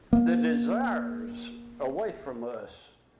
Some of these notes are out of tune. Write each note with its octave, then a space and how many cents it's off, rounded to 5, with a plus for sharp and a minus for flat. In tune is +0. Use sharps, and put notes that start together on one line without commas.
A#3 +25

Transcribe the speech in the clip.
the desires away from us